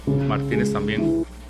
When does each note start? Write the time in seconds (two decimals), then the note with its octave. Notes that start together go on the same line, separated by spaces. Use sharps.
0.07 C#3
0.52 G#3
0.98 E3